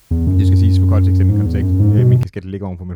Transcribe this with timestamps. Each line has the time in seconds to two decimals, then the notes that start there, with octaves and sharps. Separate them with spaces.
0.11 E2
0.27 F#2
1.29 G#2
1.46 E2
1.63 F#2
1.80 G#2
1.98 B2